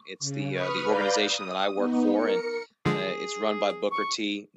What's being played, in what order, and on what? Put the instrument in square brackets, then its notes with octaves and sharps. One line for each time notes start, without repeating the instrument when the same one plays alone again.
[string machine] C#3
B4 B5 C#6 D#6 F6
B4 D5 F5 A#5 B5 G6
D#6
B3 D#4
A#4 C#7
[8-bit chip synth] D3 F3 G#3 [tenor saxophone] G#4
[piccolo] C#6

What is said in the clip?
It's the uh, the organization that I work for, and uh, it's run by Booker T.